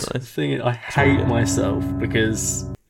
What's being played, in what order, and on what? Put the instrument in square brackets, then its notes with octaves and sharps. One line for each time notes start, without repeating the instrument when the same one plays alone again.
[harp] C2 F#2 A2 C#4 A5 G6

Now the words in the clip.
The thing is, I really hate good. myself because